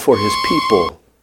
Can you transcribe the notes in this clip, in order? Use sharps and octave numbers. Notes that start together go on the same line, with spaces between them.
C6 C#6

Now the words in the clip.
for his people,